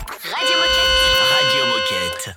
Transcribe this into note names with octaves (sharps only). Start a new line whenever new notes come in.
C5 F#6